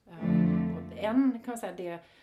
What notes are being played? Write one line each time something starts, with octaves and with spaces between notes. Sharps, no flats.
F2 D3 F3 A3